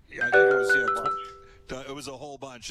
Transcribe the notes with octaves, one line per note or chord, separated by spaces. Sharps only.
G6
G4 B4 D5 F#5 F#6
F6
F#6
E6
E6